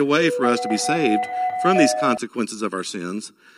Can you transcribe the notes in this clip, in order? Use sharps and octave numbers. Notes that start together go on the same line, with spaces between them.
B4
F#5
F#5
F#5
F#5
F#5
D#5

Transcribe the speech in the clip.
a way for us to be saved from these consequences of our sins.